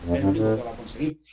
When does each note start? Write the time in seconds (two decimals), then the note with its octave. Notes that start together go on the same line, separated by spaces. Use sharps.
0.04 F2
0.19 G2
0.33 A2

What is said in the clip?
es lo único que va a conseguir.